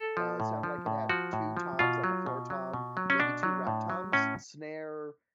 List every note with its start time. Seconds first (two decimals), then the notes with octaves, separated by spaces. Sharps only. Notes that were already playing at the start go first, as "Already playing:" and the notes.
Already playing: A4
0.17 F3
0.40 A2
0.63 F3
0.86 A2
1.09 F3 F#4
1.33 A2
1.57 F3
1.79 B2 F4
2.04 F#3
2.26 B2
2.50 F#3
2.73 B2
2.97 F#3
3.10 C#4
3.20 B2 D4
3.43 F#3
3.67 A2
3.90 F#3
4.12 A2 C#4